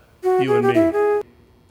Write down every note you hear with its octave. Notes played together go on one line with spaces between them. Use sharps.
F#4
G#4
G4
E4
G#4